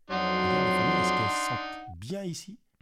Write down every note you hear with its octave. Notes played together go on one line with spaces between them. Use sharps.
F2 F#3 D4 D#4 F#5 C6